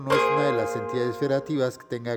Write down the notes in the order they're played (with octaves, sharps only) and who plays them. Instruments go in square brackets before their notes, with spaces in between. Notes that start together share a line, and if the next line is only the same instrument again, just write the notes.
[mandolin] A#3 D4 G#4 [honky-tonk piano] C5 C6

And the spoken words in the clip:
no es una de las entidades federativas que tenga